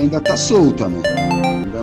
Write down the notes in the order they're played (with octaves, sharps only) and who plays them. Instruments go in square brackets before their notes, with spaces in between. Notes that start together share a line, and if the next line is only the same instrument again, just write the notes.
[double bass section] D3 F3 C4 [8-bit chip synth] D5
[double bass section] D3 F3 C4 [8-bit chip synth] D5
[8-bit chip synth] F5
A5
G5